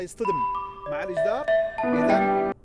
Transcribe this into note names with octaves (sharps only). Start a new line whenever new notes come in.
B5
D6
D5
E5
E5
B3 A5
D4
E4
G3 G4 G5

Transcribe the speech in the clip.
يصطدم مع الجدار إذا